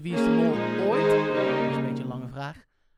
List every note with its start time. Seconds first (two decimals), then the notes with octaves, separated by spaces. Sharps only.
0.11 A#3 C#4 G#4
0.52 A#2 F3 G#3 D#4 G#4
0.92 D#3 G#3 D#4 G#4 C5
1.32 C#3 G3 A#3 D#4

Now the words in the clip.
Wie is de Mol ooit? Dat was een beetje een lange vraag.